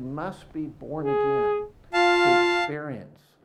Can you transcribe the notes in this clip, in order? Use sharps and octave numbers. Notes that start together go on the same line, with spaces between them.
G#4
F4 F5 A5